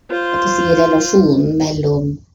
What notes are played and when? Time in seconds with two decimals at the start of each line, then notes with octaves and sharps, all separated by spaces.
0.11 F4 C5